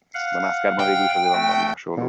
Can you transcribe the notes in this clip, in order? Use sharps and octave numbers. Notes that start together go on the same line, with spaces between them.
F5 F#5
G5
A3 F#4